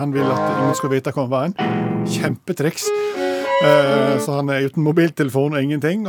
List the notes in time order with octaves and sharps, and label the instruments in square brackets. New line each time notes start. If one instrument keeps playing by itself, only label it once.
[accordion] G#2 D#3 [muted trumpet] C5
[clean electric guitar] B1 A#2 E3 G#3 G4 F#5
[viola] G#4
C#4 F#4
C#5 B5
A3 D4